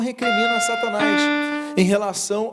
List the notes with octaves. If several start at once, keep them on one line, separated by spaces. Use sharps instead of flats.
F5
D4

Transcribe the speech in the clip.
recrimina Satanás em relação